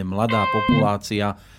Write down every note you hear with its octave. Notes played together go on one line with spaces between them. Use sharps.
C5
D3 B3